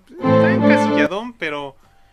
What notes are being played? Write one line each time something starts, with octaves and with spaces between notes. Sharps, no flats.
A2 E3 C4 A4 C5
A3 D4 A4 C5